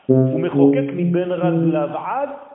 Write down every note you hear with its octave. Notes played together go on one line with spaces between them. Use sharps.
C3
C#3
F3
E3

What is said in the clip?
הוא מחוקק מבין רגליו עד